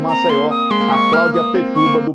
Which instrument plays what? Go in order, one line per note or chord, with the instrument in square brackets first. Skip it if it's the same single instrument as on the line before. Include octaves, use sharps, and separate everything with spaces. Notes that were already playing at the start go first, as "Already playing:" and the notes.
Already playing: [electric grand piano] A#3 C4
[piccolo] A#5
[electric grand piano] A#3 [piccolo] C6
[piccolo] D#6
[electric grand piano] G#3 [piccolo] C6
[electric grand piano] A#3
[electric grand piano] G#3 [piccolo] C#6
[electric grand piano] A#3 [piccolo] F6
[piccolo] D#6
[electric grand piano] C4
[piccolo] C#6
[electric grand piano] A#3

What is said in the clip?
Maceió, a Cláudia Petuba, do